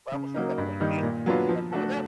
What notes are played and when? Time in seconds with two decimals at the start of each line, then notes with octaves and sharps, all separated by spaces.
0.12 C#3
0.34 F#3 A#3 D#4
0.58 G2
0.80 D#3 G3 A#3 D#4
1.03 A#2
1.26 F#3 B3 D4 F4
1.49 F3
1.72 A3 D4 F#4 A4